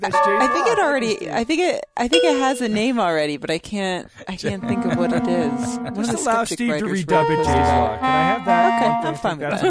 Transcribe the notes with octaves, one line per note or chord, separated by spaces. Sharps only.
C#5 D5 A5
B4 F7
A#3 B3
A#4
E2
C4
A#3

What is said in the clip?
That's Jay's. I think law. it Thank you, already. I think it. I think it has a name already, but I can't. I can't think of what it is. One of the Just allow Steve to redub it Jay's law. it. Can I have that? Okay, I'm fine with that's that.